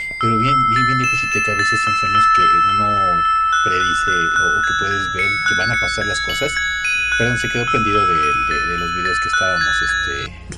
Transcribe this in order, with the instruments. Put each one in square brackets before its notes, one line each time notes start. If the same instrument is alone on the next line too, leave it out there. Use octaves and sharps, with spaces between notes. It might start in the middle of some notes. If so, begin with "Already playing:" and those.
Already playing: [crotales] C7
E6
E6
A6
E7
E7
A6
E6
E6
E6
E6
E6
E6
F#6
F#6
F#6
F#6
G#6
G#6
C#7
F#6
C#7
G#6
F#7
G#6
D#7
F#6
F#7
E6
E6
D#7
A6
F#7
A6
F#6
G#6
G#6